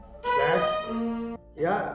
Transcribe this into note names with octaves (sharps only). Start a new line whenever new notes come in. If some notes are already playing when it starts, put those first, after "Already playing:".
B4
D#5
A#3